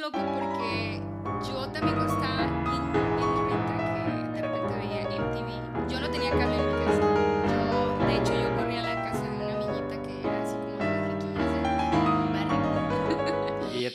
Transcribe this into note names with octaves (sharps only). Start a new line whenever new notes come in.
G2 G3 C#4 E4 G5
G#5
A#5
B5
C#6
G1 G2 E3
A#1 G#2 G3 C#6
G1 G2 D#3 A#3 E4 D#6
D#6
C#6
D#2 C#3 E3
D#6
A#1 G#2 E3 G#3
C#6
C#6
A#1 G#2 E3
E5
A#2 A#3 D#4
D#5
C#5
C#5
A#1 G#2 G3
D#5
C#5
B1 B2 A#3 D#4 A#4
D#2 D#3 G3 B3 E4 G#4
B4
B4
E2 D#3 G#3 B3 C#5
D#5
C#5
A#4
G2 D#3 G#3 D#4 G#4
G#4
A#4
G1 G2 G3 A#3
B4
B1 A#2 G3 C#4 E4
G#4
A#4
A#2 A#3 E4
E5
G5
C#2 B2 G#3 B3
D#5
D#5
G1 G2 G3 B3 C#5
A#2 G#3 C#4 E4 D#5
G2 D#3 G3 E5
D#2 D#3 A#3 C#4 E4
G5
G#5
G#2 D#3 A#3 E4 B5
D#6
G#1 G2 D#3 A#3 C#4 C#6
D#5
C#5
B4
G#2 D#3 G#3 C#4 E4 B4
C#5
B4
G3 B3 D#4